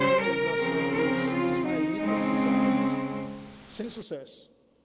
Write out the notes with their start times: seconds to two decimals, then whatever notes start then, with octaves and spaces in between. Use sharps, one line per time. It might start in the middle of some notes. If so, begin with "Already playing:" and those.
Already playing: C#3 G3 C#4 C5
0.22 A#4
0.58 C#3 F3 C4
0.93 A#4
1.29 F4
1.65 D#4
2.01 C#3 G#3 C4